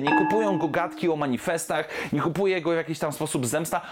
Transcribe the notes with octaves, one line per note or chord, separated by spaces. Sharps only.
D#4 A#5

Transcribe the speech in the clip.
Nie kupują go gadki o manifestach, nie kupuje go w jakiś tam sposób zemsta.